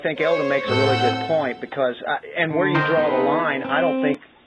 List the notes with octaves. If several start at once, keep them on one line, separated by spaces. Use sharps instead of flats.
C5 C#5
A2 C4 A4 F#5 E6 G6
D3
A#4 C5 D#5 G5
B3 D#4 G#4 A4 B4
C4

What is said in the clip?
think Eldon makes a really good point because, I, and where you draw the line, I don't think